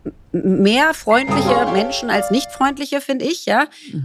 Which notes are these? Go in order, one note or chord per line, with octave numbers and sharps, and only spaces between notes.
A#5 C7
G2 C#3 C4 A4 A#5 D#6
G#4 C#5 F5 C6 C#6
G4 A4 C#5 F5 G5
D5 F5